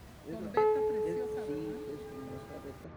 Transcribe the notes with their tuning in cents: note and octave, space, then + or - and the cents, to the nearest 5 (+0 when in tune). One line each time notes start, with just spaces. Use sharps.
A4 -40